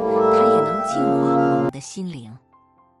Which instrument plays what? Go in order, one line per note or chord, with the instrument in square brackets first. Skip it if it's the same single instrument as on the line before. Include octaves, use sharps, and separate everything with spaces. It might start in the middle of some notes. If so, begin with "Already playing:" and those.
Already playing: [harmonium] A2 G3 A#3
D5
E5
G5
C#3 F3 A#3 F5
E5
F5